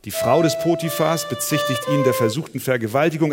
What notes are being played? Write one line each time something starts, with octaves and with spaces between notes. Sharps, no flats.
E5
D5
D5
C5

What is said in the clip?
die Frau des Potiphas bezichtigt ihn der versuchten Vergewaltigung.